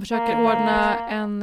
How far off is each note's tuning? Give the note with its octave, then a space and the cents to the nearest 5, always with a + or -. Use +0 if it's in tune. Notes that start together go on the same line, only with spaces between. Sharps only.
A#3 -5